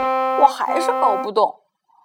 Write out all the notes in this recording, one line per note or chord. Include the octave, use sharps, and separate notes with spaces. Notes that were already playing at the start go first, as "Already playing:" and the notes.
Already playing: C4
C4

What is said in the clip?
我还是搞不懂，